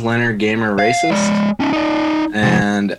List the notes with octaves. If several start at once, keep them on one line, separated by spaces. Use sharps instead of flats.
F5
G#3 D5
C#4 D#4
D#4 D5
C3 F3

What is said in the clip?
Leonard gamer racist. And